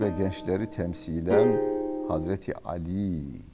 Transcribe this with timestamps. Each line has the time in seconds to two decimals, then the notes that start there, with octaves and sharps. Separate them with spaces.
0.01 D4 D#4
1.30 D#4 F4 G4 G#4 C5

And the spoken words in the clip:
ve gençleri temsilen Hazreti Ali